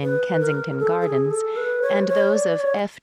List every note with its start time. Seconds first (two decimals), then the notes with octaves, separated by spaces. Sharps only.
0.02 B4
0.41 A#4
0.79 A4
1.01 A4
1.04 G#4
1.31 A4
1.57 B4
1.82 C#5
2.01 C5
2.07 C#5
2.33 D5
2.59 C#5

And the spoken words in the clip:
in Kensington Gardens, and those of F.